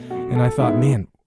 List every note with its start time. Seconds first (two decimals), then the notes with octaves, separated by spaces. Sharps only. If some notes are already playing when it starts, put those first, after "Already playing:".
Already playing: B2 A3
0.10 F#4
0.36 A4
0.59 D#3 G#3 B3 E4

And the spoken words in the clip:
Mhm. And I thought, man,